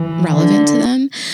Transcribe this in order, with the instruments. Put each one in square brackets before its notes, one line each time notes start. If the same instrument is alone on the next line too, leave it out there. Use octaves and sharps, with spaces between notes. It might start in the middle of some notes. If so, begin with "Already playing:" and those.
Already playing: [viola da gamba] E3
D3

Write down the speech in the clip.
relevant to them.